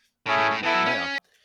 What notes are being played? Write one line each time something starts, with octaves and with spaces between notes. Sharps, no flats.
A2 A3 C#4 E4 G#4
A2
A2
E3 B3 E4 A4 E5
F#3
C#4